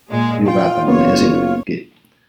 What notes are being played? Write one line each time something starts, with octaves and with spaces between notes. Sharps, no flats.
A#2 G#3
F4 G5
F#1 A#3 B3 C#4 C#5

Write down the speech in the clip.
hyvä tämmöinen esimerkki